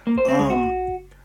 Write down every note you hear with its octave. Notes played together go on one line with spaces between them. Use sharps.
A#3
C5
C4
G#3
F#4